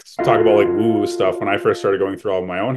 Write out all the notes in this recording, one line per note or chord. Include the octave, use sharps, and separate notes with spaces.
F4 F#4 A4 D#5 F5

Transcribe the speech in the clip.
talk about like woo woo stuff when I first started going through all my own